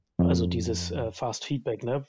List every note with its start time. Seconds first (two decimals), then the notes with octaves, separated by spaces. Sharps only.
0.19 F2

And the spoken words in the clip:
Also dieses äh, Fast Feedback, ne?